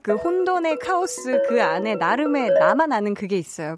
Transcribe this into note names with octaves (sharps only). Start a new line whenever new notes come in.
B4 E5
B4
B4
F#4
B4
B4
B4
F#4
E4 C#5
B4
B4
E4
B4
E4
B4
B4
C#5
F#4 D#5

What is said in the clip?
그 혼돈의 카오스 그 안에 나름의 나만 아는 그게 있어요.